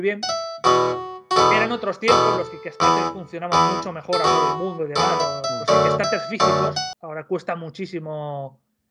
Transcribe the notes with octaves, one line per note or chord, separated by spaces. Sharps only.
F#5
E5
E2 B2 B3 F#4
F#4
E2 B2 B3 A4
E2 B2 B3 A4
E2 E3 B3
E2 E3 B3
A4
E2 E3 B3 F#4
E2 E3 B3 A4
E5
E5
F#2 D3 A3 D5
E5
F#2 D3 A3 A5
F#5